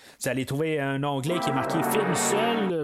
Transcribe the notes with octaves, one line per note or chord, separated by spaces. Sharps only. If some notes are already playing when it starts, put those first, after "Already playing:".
A#3 C4 E4 G4 E5
C#3 G3 A#3 D#4 F#4 A4